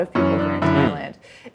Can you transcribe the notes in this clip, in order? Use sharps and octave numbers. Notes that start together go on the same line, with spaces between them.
F#2 E3 C#4
D4
F#2 D3 E4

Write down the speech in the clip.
of people here in hmm. Thailand mm.